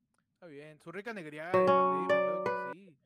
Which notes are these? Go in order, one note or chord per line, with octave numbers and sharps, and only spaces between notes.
F#3
C#4
D5
B4